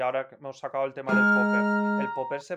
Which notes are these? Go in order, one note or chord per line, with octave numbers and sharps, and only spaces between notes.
G#3 A#5 F6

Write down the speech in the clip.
ahora que hemos sacado el tema del popper, el popper se